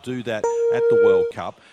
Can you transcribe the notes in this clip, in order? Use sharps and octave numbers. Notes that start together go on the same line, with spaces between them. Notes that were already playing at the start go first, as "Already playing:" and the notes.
A#4